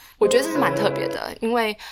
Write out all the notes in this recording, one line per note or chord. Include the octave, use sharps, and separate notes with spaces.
G#3 C5
C#3 C#4 E4 B4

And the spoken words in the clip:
我觉得这是蛮特别的，因为